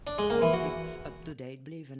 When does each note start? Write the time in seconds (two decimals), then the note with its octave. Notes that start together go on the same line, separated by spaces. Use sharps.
0.07 D4
0.18 G#3
0.30 A#3
0.42 E3
0.53 F#4